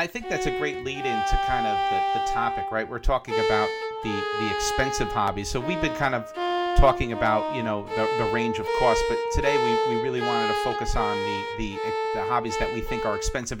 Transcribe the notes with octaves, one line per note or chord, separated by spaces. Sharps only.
F#4
G4
A4
G#4
D#4
F4
D#4
A4
A#4
A4
G#4
A#4
A4
A4
A4